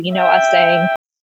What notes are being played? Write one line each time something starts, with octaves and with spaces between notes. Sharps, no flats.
E5 G5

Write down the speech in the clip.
You know, us saying,